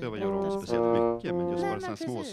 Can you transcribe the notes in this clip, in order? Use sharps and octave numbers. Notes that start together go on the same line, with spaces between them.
G3
A#2
F3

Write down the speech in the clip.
behöva göra om berättelserna. speciellt mycket, men just Nej, bara men sådana små precis.